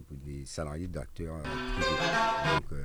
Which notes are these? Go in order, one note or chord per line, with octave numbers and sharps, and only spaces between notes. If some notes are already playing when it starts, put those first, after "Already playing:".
B2
G4 C5
F#2 E3 G#4
A3
D#3 E3 G3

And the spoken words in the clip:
des salariés d'acteurs privés. Et donc,